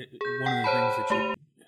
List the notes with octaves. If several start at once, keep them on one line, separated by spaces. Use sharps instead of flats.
G#4 G6
F#5 G5 B6
C5 C#5 A5 B5
A3 G4 D#7 F7